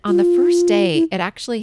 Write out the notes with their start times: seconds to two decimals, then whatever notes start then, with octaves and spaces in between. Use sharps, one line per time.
0.08 F4
0.94 E4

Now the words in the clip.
on the first day, it actually